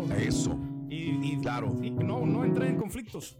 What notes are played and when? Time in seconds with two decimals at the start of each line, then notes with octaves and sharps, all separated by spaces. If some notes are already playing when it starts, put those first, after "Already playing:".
Already playing: C#3 E3
0.17 B2 D#3
0.32 C#3
1.07 C#3
1.67 B2
1.97 B2 D#3
2.20 D#3
2.27 C#3 E3
2.42 D#3 F#3
2.57 C#3 E3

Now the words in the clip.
O sea, Eso. Y, y- Claro. y no, no entrar en conflictos.